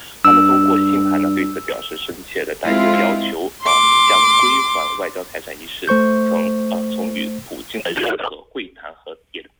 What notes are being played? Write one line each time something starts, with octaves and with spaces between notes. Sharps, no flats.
G2 E6
G#3 C4 E4 F4
C6 D6
A3 C5 C#6 G6